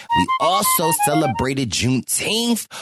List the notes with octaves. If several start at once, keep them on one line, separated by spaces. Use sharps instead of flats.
A#5
C6
C#6
C#6
C6
A#5
G#5
F5
G5
A#5